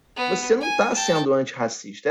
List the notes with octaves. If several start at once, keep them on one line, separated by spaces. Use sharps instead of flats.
B3
G#5
G5 A5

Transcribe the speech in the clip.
você não está sendo antirracista.